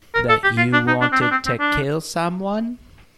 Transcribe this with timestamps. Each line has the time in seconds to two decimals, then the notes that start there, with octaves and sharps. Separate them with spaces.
0.15 A#4
0.29 A4
0.44 G4
0.57 F4
0.73 D4
0.88 D#4
1.01 D4
1.12 C4
1.21 D4
1.31 C4
1.46 C4
1.60 D4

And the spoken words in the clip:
that you wanted to kill someone.